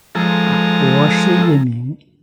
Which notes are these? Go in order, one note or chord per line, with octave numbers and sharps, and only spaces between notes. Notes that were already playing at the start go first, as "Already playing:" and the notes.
F3 G#3 A4 A#5